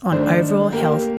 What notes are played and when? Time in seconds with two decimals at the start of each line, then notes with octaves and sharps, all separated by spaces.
0.12 D#3 A3 D4 C5
0.72 A#3 G4 A#4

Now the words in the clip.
on overall health